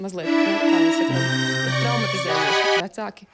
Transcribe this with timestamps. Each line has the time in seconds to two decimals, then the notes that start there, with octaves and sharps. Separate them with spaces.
0.21 D4 E4 E5
0.61 E4 A#5
1.07 C3 G6 A#6
1.64 D5 C#6
2.24 G4 D#5 F#5 G#5 B5